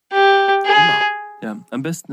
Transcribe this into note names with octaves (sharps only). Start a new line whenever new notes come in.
G4
G#4